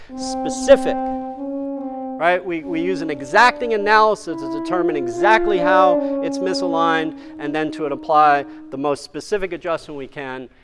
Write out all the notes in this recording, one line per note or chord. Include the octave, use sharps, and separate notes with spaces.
C4
C4
C#4
C4
C#4
D4
E4
F4
F4
D4
C#4
D#4